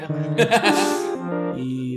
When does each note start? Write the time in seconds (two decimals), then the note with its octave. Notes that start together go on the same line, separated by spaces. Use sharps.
0.09 D3 D#3
0.62 D4 F4 G4 G#4
1.15 F3 C4
1.32 D4 A#4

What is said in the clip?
da paja. Y